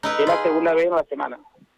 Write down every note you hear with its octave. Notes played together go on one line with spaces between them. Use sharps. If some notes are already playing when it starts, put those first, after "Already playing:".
D#4 E4 B4
F4 G#4